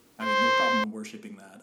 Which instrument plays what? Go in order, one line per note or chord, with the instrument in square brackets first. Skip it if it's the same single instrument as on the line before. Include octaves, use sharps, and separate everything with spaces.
[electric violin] C5